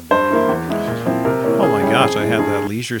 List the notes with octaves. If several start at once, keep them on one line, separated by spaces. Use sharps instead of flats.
G2 C5
E3 A#3 E4
E2
E3 G#3 E4
A#2
F3 C4 E4
C3 A#4
E3 A#3 C#4
C#3 G#4
G3 C#4 E4
F2 G#4
E3 G#3
G2 G#4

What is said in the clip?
back then. Oh my gosh, I had that leisure